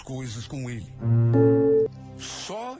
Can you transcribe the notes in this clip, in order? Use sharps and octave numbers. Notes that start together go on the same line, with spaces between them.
A#2
C#4 A4